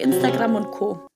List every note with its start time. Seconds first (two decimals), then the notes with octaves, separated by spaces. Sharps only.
0.03 C3
0.12 F#3
0.20 C3
0.28 C#4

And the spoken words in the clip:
Instagram und Co.